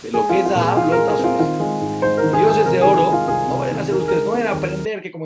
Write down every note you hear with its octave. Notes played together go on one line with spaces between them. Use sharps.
G#3 G#4
F4
C4
F4
A#2
G#4
A#2 F4
G#3 A#4
G#4
C4 F4
D#3 F4
G#3
G#2
G#2 C5
A#4
D#3
G#4
G#3 G#4
C3 A#4
D#3 G#4
G#4
G#3
F4
C2 G#4
C3
D#3
D#3 A#4
G#4
G#3 A#4
C4
D#2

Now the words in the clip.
De lo que es Zaab, Lota Azulajem. Y dioses de oro, no vayan a hacer ustedes, no vayan a aprender que como